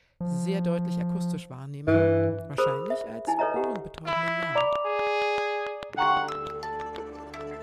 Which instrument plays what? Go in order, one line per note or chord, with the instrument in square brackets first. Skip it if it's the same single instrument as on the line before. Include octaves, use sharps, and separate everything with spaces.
[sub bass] F3
[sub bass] G2 [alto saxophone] E3
[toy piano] G#4 A#4 C5 B5 D#6
E5
D#4 E4 G#5
A4 B4 C#5 D#5 E5 A#5
G4 F#5
[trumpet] E4
[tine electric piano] D5 [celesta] A#5 D6 F7
[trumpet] G#4
[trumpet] F#5 [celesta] G5 A#5 C#6